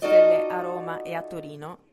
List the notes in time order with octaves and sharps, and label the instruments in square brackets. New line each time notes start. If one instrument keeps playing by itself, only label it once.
[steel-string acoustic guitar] D#4 F4 F#4 A4 D5 D#5